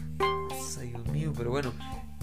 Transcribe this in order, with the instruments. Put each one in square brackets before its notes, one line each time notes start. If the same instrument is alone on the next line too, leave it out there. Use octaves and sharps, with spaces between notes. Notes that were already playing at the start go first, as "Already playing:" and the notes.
[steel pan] G4 C6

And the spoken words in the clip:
qué cosa, Dios mío, pero bueno